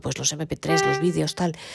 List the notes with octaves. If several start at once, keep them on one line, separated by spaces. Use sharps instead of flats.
G4